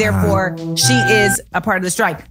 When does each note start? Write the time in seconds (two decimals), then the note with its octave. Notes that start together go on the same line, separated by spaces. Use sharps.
0.21 E3
0.83 B2 G5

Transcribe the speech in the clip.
therefore she is a part of the strike.